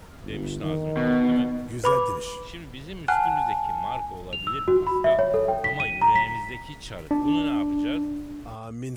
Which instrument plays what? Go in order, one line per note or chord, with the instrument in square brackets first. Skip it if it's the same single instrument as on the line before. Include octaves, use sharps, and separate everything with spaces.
[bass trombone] G1
D#3
[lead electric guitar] B2
[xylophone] B4 B5 D6
[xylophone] F#5 F6 F#6 [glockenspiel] G#5 A5
[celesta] F7
E6
F#4
B5
E5
C#5
A4
G5
B6
D#7
A#5
B6
[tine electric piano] D4